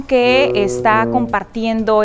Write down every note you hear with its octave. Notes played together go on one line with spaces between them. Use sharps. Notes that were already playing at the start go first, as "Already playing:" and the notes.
B2
A#2